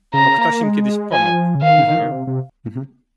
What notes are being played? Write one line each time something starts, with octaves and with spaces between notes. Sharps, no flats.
C#3 A#5
A#3
G#3
F3 G#5
C#3
D#3 F5
D#3
C3
C3